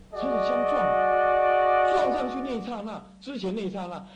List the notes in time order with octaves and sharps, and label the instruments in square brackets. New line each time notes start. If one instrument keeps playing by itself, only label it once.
[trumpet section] F#4 G#4 D5 D#5